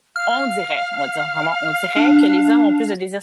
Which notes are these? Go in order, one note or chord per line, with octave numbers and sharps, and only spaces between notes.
F5 F6
D4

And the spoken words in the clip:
On dirait, on va dire vraiment, on dirait que les hommes ont plus de désirs